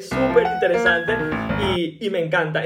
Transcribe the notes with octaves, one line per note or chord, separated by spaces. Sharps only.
C2
F3
F#5
A#3
G#6
B1
D#3
A1
G#1
E1